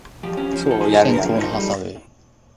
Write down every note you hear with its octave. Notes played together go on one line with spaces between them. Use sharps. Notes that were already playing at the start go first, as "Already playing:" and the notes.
F3 G4
C#4
F3
F3 A4
F3 G#4
F3
D3 A#4
F3
D#4 A4
G3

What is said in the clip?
そう、やる戦やる争。のハサウェイ。